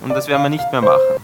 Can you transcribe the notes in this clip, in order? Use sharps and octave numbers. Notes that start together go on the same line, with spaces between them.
D5
F5
F5
C5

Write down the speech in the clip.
Und das werden wir nicht mehr machen.